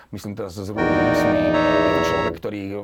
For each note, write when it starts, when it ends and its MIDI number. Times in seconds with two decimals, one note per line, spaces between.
0.77 2.33 34
0.77 2.33 40
0.77 2.22 63
0.77 1.32 66
0.77 1.32 70
0.77 2.18 74
0.77 1.32 79
1.53 2.28 73
1.53 2.28 76
1.53 2.28 82